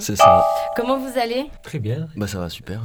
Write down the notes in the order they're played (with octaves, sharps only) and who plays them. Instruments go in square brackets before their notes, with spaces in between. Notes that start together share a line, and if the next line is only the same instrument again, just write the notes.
[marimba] D5 E5 G5 G#5 D6 D#6